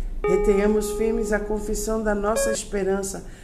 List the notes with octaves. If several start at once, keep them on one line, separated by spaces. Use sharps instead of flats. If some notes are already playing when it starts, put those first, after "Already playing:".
G#4
C#5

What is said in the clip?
Retenhamos firmes a confissão da nossa esperança,